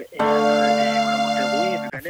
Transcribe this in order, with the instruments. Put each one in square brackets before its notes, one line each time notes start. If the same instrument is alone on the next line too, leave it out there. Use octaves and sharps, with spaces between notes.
[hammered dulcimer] D3 A3 D4 [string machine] F5